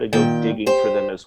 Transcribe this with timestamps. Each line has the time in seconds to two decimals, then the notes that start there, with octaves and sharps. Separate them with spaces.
0.13 A#2 D#3 G5
0.66 G4 C5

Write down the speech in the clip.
to go digging for them as